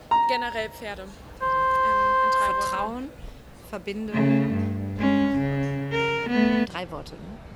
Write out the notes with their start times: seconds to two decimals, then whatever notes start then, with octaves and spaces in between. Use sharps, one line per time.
0.11 A#5
1.42 C5
4.11 C#3 A3
4.53 G2
4.98 G#3 C#4
5.35 C#3
5.92 A#4
6.30 A3 B3